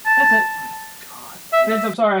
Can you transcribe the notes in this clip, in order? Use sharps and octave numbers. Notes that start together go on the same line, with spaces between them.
A5
E5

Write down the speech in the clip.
That's it. My God, I, Vince, I'm sorry.